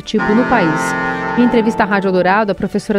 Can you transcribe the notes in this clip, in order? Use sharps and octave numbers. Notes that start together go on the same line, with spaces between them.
A2 C3 D#3 F3 A3 A4 B5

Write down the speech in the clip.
tipo no país. Em entrevista à Rádio Dourado, a professora